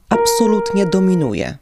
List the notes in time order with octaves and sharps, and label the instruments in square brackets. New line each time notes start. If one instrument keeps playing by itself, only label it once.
[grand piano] A#4